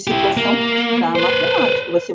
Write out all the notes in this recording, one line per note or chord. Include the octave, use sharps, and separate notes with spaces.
E4 G4
A#3
B4 C5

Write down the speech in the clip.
situação da matemática. Você